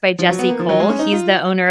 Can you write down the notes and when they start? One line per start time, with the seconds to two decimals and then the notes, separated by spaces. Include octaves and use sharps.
0.19 F3
0.29 F#3
0.39 B3
0.49 A#3
0.59 F3
0.69 F#3
0.80 G#3
0.90 C#4
0.99 D#4
1.12 F4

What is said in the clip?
by Jesse Cole. He's the owner